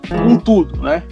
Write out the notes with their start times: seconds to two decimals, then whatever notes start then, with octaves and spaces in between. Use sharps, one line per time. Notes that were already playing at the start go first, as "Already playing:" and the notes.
0.11 F3
0.14 G#3
0.17 E3